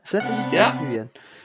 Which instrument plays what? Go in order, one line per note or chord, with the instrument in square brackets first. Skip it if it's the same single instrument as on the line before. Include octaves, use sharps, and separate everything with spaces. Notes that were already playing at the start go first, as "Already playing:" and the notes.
[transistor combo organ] C3 C4 [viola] B3 B4 [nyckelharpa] D4 [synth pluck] F#5